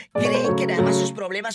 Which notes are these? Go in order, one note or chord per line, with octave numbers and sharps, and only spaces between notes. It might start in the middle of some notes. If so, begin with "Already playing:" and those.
B2 G#3 D5
C#5
C5
C#3 F#3 A3 C#5
C#3 F#3 A3